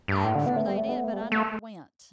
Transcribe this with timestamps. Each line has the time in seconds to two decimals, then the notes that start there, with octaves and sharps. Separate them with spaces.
0.08 G2
0.25 A2
0.35 D3
0.46 B3
0.56 A3
0.67 G3
0.77 A3
0.89 B3
1.04 A3
1.13 G3
1.21 A3
1.32 A3